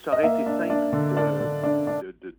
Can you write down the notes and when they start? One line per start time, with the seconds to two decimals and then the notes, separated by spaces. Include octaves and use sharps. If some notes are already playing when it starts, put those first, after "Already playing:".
0.12 D#5
0.23 A#3 E5
0.46 D4
0.70 D4
0.93 D3
1.17 D4
1.40 D3
1.63 D4
1.87 D4